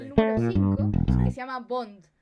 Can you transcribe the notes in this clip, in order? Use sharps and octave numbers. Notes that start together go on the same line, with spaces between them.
A3
A#2
G2
G#2
E1
B1